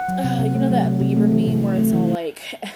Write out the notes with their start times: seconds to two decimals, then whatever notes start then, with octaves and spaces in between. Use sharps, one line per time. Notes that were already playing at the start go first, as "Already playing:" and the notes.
Already playing: F#5
0.09 F#3
0.24 C3
0.39 C3
0.55 A3
0.70 F#3
0.85 C3
1.01 C3
1.16 A3
1.32 E3
1.47 C3
1.62 C3
1.78 A3
1.93 E3